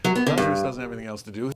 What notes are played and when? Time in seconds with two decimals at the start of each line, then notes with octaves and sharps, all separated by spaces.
0.04 F#3
0.16 B3
0.27 D3
0.38 G2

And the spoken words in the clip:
Lazarus doesn't have anything else to do.